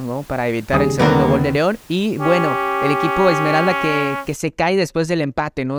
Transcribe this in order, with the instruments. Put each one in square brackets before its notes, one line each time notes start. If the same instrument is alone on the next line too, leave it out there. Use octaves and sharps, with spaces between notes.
[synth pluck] D#2 C#3 G3 [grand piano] G#4 D#6
[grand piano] D3 D#3 B3 [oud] F#3 A#3 A#4
[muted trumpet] C#4 [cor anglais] G4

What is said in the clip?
¿no? Para evitar el segundo gol de León. Y bueno, el equipo Esmeralda que, que se cae después del empate, ¿no?